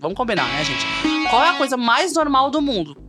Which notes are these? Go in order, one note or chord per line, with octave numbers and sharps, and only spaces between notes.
C#4 E4
C#4 D#4
F#5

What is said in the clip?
Vamos combinar, né, gente? Qual é a coisa mais normal do mundo?